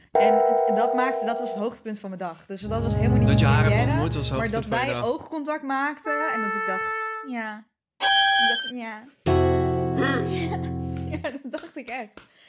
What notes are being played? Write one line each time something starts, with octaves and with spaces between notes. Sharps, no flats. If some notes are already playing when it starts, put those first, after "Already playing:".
A#4 B4 E5 F#5 G5
C#2 G2 A#2 G#3
A4
G5 G6 G#6
F2 C3 E4 F#4